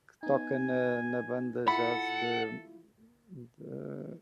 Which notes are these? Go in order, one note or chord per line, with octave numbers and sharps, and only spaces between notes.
B3 D#4 G#5
E4 F4 A4 F#5 B5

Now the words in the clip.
que toca na, na banda jazz de, de,